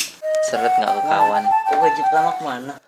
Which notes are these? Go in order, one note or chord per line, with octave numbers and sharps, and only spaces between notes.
D#5
F#5
G5
A5
G5
A5
G5
A5
G5
G5
F#5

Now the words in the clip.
seret nggak ke kawan Kok gaji pertama ke mana?